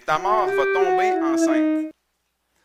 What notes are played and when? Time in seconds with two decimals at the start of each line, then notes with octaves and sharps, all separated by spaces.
0.12 F#4
0.46 G4
0.79 F#4
1.13 E4
1.41 E4
1.46 D#4